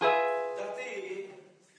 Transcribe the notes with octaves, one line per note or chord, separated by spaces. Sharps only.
F4 G#4 B4 E5